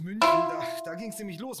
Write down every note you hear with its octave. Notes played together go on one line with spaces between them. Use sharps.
E4 F4